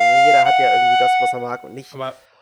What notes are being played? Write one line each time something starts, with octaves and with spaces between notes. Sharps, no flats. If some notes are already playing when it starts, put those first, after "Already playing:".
Already playing: F5
F#5